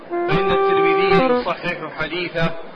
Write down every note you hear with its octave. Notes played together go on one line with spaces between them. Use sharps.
F4
G4
G4
C4
B3